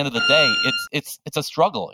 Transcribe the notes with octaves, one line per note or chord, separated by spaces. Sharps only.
F6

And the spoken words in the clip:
end of the day, it's it's it's a struggle.